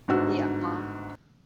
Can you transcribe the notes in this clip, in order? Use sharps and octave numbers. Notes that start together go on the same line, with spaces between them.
G1 G#2 D3 F#4 E6